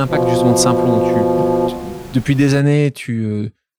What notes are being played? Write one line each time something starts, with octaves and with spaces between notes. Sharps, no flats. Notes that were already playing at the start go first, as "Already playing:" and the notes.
B2 F3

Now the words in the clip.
l'impact justement de Simplon. Tu, mm. depuis des années, tu, euh,